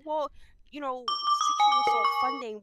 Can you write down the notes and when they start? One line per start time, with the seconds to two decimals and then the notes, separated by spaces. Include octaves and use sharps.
1.08 D6
1.27 D6
1.41 D#6
1.60 G#5
1.72 D6
1.87 A#4
2.05 C#6